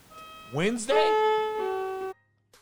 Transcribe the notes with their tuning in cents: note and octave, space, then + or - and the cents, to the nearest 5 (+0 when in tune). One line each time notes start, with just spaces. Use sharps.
D#5 +40
A4 -30
F#4 +45